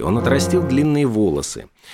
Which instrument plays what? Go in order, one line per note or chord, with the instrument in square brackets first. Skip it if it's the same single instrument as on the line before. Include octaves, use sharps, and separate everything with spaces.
[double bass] F#2 F3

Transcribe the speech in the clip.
Он отрастил длинные волосы.